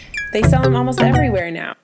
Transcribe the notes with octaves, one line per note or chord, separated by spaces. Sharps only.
G#6 D7
A1 F2 C#3 E3
C3 G4
C#3 A#3 F#4
E2 B2 F#5 A#6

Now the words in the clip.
They sell them almost everywhere now.